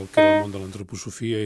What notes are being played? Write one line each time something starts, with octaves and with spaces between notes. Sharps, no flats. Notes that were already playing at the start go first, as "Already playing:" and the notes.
D#4